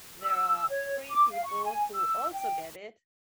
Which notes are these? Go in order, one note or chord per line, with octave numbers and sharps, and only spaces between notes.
E6
C#5
D6
F5
C#6
G#5
E6
G5